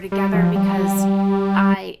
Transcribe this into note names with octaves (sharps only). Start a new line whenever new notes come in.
G3
F3
G3